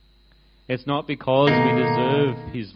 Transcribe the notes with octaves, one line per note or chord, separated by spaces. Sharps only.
B2 D#3 A3 A#3 D#4